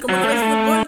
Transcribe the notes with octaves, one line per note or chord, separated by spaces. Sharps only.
F#3
A3
A#3
A3